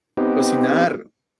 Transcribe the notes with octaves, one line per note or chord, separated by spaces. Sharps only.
B3 C4 D#4 G4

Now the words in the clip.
cocinar.